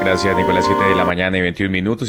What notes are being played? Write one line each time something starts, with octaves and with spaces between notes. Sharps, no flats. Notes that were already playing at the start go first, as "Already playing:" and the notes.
Already playing: G3 D4 F4 D5 F5
C6
C3 G3 A#3 D4 A#5
A#5
C6
D6